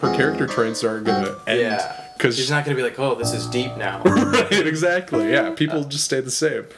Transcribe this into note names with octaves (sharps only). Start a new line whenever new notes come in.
F2 E3 G#3 G#4 C#5 F#5
D#4 C5 D5 B5 C#6
G2 E4 F#4 C#5 F#5 G5
D6
F#5
A#1
G2
D#7
E4